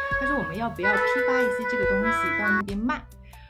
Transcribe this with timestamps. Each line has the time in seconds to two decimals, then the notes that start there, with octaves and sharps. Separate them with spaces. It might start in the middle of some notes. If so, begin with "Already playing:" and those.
Already playing: C#5
0.84 B4
0.93 A4
1.01 B4
1.63 B4
2.04 E4
2.43 F#4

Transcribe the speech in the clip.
他说我们要不要批发一些这个东西到那边卖？